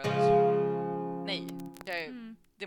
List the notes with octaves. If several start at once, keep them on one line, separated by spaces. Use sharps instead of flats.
C#3 F3 G#3